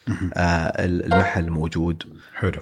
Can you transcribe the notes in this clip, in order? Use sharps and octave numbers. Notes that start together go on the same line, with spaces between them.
A#4 C5 F5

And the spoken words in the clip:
آه، المحل موجود. حلو.